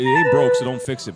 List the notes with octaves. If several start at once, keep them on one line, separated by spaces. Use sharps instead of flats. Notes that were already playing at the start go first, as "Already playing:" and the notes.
A#5
A5
B4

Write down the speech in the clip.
ain't broke, so don't fix it.